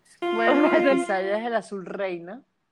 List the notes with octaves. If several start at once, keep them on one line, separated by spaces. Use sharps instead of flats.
F4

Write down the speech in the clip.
Bueno, O sea, son- quizá ya es el azul reina.